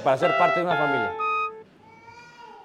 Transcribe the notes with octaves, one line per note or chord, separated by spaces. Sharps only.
G4 E5 F5
A4 F5 G#5
D#6